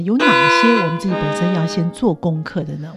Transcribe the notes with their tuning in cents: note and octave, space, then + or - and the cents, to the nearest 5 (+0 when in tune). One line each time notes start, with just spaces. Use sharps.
F4 -40 B4 +0
G#3 -45 D#4 -25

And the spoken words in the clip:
有哪些我们自己本身要先做功课的呢？